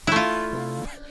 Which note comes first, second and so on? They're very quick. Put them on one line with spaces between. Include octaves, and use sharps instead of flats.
E4 A3 F4